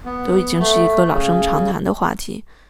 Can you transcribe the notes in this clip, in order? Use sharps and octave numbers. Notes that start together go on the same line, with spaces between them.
B3
A3
C#3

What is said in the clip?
都已经是一个老生常谈的话题。